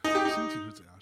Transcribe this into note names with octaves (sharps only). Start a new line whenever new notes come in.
D#4
G4
D#4